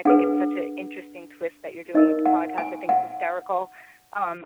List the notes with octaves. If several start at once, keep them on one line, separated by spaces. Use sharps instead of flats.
D4 G#4 B4 F#5
D#4 A#4 D#5
F#5
G#5
F#5